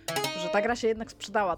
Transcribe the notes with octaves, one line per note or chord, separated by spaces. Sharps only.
E3
G#4
D#4